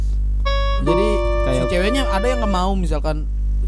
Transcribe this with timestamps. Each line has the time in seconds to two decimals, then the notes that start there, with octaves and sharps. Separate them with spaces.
0.46 C#5
0.87 F4 D5 A#5 C#6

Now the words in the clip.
jadi Kayak- si ceweknya ada yang nggak mau misalkan